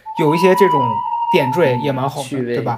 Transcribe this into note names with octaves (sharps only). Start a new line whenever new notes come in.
A5
A#5
B5
A#5
B5
A#5
A5
A#5
A5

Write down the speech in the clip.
有一些这种点缀也蛮好的，对吧？